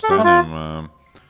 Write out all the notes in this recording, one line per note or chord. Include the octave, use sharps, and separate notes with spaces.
A4
G4
A3
F4